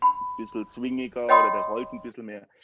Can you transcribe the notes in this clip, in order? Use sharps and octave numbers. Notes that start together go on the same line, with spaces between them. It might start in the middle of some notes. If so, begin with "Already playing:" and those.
B5
C#5 D#5 G5 B5 C6 D#6